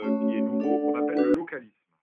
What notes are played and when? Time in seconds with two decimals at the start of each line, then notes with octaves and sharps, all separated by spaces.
0.02 A3 C#4 F#4 C#5
0.60 D4 A4 D5 F#5
1.17 D4 F#4 B4